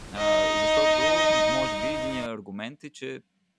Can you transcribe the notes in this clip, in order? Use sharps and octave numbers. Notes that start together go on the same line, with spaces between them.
D#4 D#5